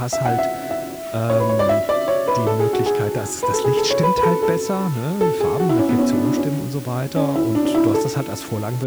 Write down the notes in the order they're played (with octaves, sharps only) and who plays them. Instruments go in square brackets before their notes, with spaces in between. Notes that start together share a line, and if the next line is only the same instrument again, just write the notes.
[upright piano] E5
F#5
E5
E5
C#5
B4
C#5
D5
E5
D5
C#5
B4
A4
G#4
F#4
G#4
B4
A4
G#4
A4
C#5
B4
B4
A4
A4
A4
G#4
F#4
E4
C#4
B3
C#4
D4
D4
C#4
C#4
E4
D4
D4
E4
A4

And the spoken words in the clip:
hast halt ähm, die Möglichkeit, dass das Licht stimmt halt besser, ne? Farben, Reflexion stimmen und so weiter. Und du hast das halt als Vorlagen für